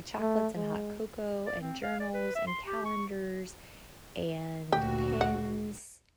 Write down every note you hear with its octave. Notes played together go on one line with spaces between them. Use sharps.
A3
G#3
D5
C4
F5
D5
B4
E5
C6
G4
C#6
D2 A#2 F#4 G4
F#5